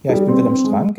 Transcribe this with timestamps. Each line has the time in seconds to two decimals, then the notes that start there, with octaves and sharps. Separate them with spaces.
0.09 G3
0.28 C4
0.46 C4
0.64 G#3